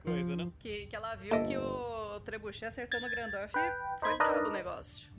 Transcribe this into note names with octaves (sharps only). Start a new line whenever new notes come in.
F3
G1 A#3 A4 D#5 E5 D7
G#6 A6
B4 G5
D#4 C5 B5 G#6
D4 D#4 A#4 B4 D5 D#5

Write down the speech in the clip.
coisa, não? Que, que ela viu que o trebuchet acertou no Grandorf e foi brabo o negócio.